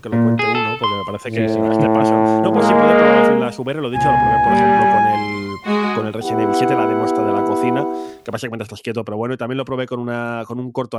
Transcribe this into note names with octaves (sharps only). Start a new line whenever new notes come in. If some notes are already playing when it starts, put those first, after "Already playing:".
A#2
G#4
A4
C6
A2
G#3 A#3
C#2 B2 G#5
A#2 G3
C6
G#3 F#4
B3 E4 G4 F#5